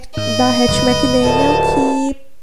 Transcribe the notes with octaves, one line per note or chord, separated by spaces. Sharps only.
G#2 D#5
F1 C#2 C3 B4
D1 C2 F2 B2 A5